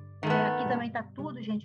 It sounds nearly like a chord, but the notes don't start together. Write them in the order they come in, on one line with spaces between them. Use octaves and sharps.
D#3 A3 B3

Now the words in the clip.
É, aqui também está tudo, gente.